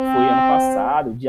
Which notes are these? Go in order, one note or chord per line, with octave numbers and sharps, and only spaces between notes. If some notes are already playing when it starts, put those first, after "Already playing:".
Already playing: C4